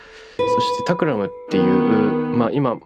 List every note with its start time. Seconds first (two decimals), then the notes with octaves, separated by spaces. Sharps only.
0.39 B4
1.49 D#3 B3